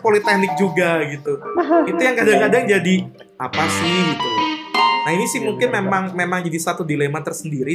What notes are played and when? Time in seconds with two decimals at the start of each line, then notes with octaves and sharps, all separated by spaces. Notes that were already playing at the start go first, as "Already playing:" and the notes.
0.24 E4 A#5
0.48 D#4 D5 F#5 A5
1.26 A#4
1.45 G#4 A#4
1.73 F4 A4 B4
2.32 C#5 D5 E5 F5
3.54 G2
3.84 A#3
4.20 B5
4.39 D#4
4.74 A#5 C6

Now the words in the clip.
politeknik juga gitu. Itu yang kadang-kadang jadi apa sih gitu loh. Nah ini sih iya, mungkin memang memang jadi satu dilema tersendiri